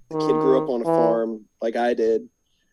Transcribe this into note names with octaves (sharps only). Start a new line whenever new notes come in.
D#3
E3